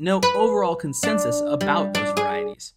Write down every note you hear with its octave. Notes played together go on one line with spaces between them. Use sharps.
B4
D4
G3
D4
G#4